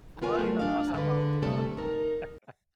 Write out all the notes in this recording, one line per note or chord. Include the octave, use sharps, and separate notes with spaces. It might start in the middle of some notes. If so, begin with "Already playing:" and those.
B3 F4 A#4 G#5
F#3 G3 A3
D4 F5
D3 G#3 B4
C3 G3 A3 A4 A5
D#4 A#4